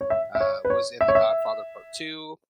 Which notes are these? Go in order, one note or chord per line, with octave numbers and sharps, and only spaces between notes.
C#5
E5
E5
C#5
B4
C#5
E5
C#5
E5